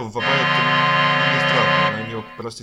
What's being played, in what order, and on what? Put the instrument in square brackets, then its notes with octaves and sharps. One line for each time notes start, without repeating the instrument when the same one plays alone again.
[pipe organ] D3 F3 B3 C#5 D#5 C6